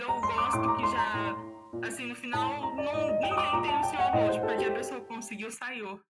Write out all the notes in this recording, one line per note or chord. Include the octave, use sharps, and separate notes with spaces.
A#5
C6
D6
A2 D6
A#5
C6
A#5
A2
A#2
A2 A5
A#5
D5
A2 D#5
D#5
G5
D#6
D6
A#2 A#5
A5
G5
F#5
A2 D#5
C5
A4
G4